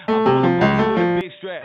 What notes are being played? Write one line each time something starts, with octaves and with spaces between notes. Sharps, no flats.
A3
C3
F3
C#2
A3
F3